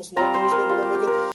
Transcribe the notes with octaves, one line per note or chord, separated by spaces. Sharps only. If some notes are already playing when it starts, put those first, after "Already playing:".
G3 C4 F4 A#5
C5
A#4
F4
G4
G4
A#4